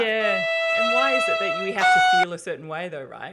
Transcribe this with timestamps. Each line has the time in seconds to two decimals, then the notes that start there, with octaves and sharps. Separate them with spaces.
0.21 E5
1.81 F#5